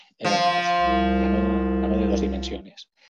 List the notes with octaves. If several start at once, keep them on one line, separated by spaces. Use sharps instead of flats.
F3
C2